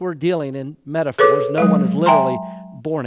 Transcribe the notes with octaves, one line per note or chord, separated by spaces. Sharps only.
G#4 A4 B4 C#5 D6
F#3 G#3 F5
E5 G5 G#5 A#5 C6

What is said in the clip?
we're dealing in metaphors. No one is literally born